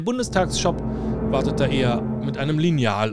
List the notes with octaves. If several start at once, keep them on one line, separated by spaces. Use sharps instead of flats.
F1 A#1 D#2 B2 D#3 A3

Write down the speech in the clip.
Bundestagsshop wartet da eher mit einem Lineal